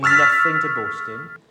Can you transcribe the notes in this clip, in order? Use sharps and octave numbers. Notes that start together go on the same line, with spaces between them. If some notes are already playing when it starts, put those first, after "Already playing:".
C#6 E6 F6 A6 B6